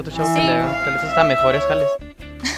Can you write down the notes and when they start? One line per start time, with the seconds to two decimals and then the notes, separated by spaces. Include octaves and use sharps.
0.12 E3
0.65 F5
1.08 E5
1.51 C#5